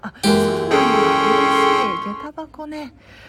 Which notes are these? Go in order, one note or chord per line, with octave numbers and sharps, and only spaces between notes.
F#2 E3 G#3 A#3 G4
C#4 G#4 A4 G5 C6